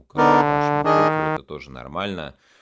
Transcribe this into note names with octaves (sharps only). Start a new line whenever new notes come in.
D3 B3 D#4 A#4 D5
D#3 D4 G#4 D#5